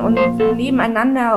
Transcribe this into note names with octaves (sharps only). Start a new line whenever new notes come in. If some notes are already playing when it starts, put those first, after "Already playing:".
Already playing: A#2 F3
C5
A4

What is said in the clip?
und nebeneinander